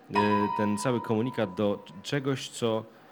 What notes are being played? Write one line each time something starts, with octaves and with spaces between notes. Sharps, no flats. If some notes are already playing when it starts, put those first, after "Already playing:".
A#5 B5 D#7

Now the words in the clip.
y, ten cały komunikat do czegoś, co